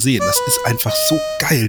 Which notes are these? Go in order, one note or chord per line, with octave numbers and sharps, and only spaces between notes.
D5
B4
D#5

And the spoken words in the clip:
sehen. Das ist einfach so geil.